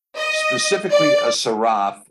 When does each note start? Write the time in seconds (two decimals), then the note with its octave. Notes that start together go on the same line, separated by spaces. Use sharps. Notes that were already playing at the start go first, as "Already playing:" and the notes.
0.17 D#5
0.90 D5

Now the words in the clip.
specifically a seraph